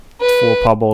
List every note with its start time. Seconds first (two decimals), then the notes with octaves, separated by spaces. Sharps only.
0.20 B4